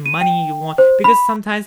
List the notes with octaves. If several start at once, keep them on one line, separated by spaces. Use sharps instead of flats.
D#7
G5
C5
B5